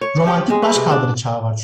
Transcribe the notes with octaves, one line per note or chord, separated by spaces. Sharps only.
C#5
G4
G#3
B4
C3
D4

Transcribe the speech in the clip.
romantik başkaldırı çağı var.